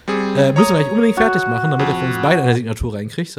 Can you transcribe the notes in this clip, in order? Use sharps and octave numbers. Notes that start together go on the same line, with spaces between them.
G3 C4 G#4
C#5 A#5 D#6
F#4
F2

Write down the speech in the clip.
Äh, müssen wir eigentlich unbedingt fertig machen, damit er von uns beide eine Signatur reinkriegt.